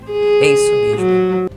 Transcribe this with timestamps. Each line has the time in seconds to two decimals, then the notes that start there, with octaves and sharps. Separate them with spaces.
0.11 G#4
0.97 F#3